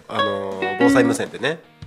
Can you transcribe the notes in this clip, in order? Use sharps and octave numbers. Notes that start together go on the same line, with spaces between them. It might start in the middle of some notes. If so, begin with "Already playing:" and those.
C#5
F#4
C#4